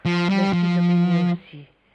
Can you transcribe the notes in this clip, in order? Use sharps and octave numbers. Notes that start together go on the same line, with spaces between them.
F3
G3
F3